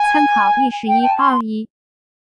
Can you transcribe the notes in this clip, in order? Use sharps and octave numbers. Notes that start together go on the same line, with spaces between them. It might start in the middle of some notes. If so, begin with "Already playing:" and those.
Already playing: G#5
G5
A5
C6